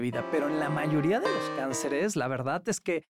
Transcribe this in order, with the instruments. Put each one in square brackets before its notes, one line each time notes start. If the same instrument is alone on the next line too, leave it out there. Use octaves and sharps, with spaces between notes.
[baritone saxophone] F3 [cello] C#4 G4 [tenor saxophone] E4
[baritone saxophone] D#3 [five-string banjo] C5 [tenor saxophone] D5
[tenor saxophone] D#3 [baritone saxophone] E4